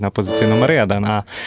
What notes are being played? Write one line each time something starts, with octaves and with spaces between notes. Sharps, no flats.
A2 D5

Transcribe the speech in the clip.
na pozycję numer jeden, a,